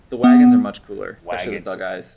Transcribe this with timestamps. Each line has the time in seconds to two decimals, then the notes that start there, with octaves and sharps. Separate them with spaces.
0.24 B3